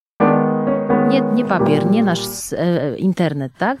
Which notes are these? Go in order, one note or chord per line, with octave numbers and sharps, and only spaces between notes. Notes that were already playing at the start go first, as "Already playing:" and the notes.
D#3 G#3 B3 D4
C#4
D#3 G#3 B3 C#4
A#2 G3 A#3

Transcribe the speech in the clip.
Nie, nie papier, nie nasz e, internet, tak?